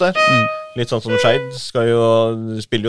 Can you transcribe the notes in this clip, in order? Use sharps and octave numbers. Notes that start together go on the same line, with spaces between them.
D#5
B4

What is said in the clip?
der. Mm. Litt sånn som Skeid spiller